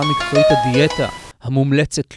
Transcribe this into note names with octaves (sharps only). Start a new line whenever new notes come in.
C#6
F4
D#5
G#5
B4
B5